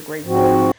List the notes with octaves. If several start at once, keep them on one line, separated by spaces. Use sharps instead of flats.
G#2 F3 C4 F#4